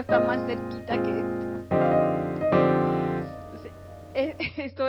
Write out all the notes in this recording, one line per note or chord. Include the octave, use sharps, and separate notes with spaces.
A#2 G#3 C4 F4 D#5
A#2 G#3 C4 F4
D3 F3 C4 G4 D#5
F5
D#5
D#5
D3 F3 C4 G4 D5